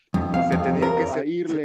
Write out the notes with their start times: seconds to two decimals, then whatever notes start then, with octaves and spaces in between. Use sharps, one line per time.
0.14 F2
0.34 F5
0.52 F2
0.82 A#4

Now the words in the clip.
En cuanto se tenía que, a irle...